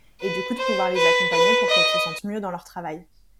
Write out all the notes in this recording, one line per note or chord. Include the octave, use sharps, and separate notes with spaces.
B4
C5
B4
B4
D#5